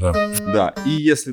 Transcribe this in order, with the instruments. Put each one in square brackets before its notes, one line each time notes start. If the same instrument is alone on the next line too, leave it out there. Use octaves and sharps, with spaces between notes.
[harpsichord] G#3 [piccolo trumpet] D#5
[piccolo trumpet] D#5
[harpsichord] G3